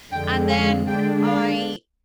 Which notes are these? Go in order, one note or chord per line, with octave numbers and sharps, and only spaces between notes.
F2 D3 G#3 G5
F5
D3 G#3 D4 G5
F5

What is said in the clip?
And then I